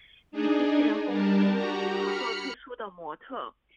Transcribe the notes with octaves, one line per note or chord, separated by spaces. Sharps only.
D4 D#4 G#4
G3 D4 A#4 A5
F#4 G4 A#5
B5 F6 C#7